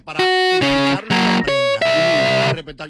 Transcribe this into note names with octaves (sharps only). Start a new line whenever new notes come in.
F#4
C#3 C#4
F#3 A#3
C#5
C2 E5